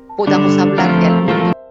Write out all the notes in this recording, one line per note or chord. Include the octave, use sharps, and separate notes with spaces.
D3 G3 D4
F3 A3 C4 F4 A#4
F3 A3 C4 F4 A#4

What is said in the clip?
podamos hablarle al mundo